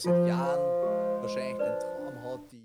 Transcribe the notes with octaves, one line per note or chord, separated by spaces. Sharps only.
F3 F4
F3
G#3 G4
F3
D4 B4 D5
D4